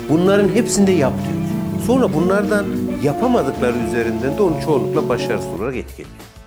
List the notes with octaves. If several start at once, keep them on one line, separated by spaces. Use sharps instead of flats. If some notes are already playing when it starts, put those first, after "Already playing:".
Already playing: A#2
D#3
F#3
A3
G2
C#3
E3
A3
F#2
G3
A#3
D#4
B2
D4
F4
A4
A3
F3
A3
C#4
C#3
F#3
A3
C#4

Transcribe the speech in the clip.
Bunların hepsini de yap diyoruz. Sonra bunlardan yapamadıkları üzerinden de onu çoğunlukla başarısız olarak etiketliyor.